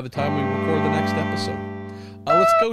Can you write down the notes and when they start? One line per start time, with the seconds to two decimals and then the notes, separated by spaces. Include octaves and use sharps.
0.15 G2 A3 G4
2.30 E5